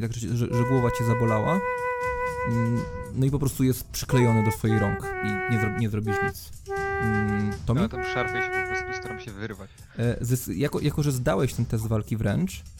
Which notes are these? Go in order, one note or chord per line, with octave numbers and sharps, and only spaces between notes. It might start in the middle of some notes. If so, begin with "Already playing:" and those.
B4
B4
A4
G4
G4
F#4
G4
G4
F#4